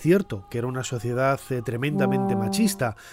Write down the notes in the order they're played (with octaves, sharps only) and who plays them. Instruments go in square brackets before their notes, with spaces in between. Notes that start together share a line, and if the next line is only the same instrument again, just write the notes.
[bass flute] G3